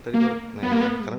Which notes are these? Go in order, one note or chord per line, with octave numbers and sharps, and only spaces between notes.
A#3
B3
A#3
B3